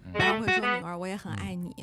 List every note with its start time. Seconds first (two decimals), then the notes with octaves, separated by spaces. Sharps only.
0.14 G#3
0.20 A3 F#4
0.48 F#4
0.63 B3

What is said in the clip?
然后会说女儿我也很爱你。